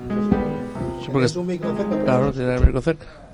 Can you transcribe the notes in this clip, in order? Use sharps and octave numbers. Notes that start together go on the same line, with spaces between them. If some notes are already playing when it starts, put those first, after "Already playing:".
Already playing: B2
G#3
G3 B3
C3 F3
C3 F3 G#3
G#3
C4 D#4
G#3 C4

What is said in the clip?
Se os oyó muy bien. porque Es un micro cerca, pero Claro, tiene el micro cerca.